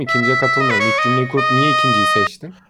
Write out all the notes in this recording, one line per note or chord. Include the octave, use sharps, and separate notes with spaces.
E5
E5
E5
D#5
B4
C#5
D#5
D#5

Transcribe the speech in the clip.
ikinciye katılmıyorum. İlk cümleyi kurup niye ikinciyi seçtin?